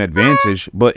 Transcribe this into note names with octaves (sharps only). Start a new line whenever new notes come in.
B4
B3
C#5